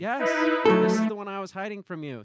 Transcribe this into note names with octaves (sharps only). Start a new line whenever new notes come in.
D#4 E4 B4
F#3 A3 A4